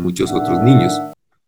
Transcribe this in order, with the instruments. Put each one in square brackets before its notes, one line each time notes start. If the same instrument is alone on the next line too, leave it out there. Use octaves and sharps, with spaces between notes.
[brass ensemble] A2 D#3 A3 D4 E5 F#5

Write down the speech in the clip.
muchos otros niños.